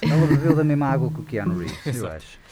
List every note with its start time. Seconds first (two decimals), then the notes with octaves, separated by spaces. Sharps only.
0.05 D#3
0.19 D3
0.31 C#3
0.89 D#3
1.46 F3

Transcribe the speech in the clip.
Ela bebeu da mesma água que o Keanu Reeves, eu acho.